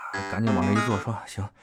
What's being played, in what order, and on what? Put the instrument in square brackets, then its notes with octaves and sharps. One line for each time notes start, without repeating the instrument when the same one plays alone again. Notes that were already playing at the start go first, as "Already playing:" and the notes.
[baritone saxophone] G2 [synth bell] G#6
[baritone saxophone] C3 [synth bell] B3
[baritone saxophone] C#3
[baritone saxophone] G#3 [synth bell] D#6 F6
[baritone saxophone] D3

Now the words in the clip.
赶紧往这一坐，说行，